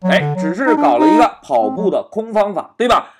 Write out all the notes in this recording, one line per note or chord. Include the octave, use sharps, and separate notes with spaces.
F#3
D3
F#3
D#4
D4
D#4
C4
F#3